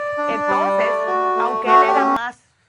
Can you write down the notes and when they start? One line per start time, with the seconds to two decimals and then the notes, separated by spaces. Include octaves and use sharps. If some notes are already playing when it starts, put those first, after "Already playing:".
Already playing: D5
0.18 D4
0.48 G3
0.78 A3
1.07 F#4
1.36 A3
1.66 A3 F#4
1.87 G4
1.95 C#4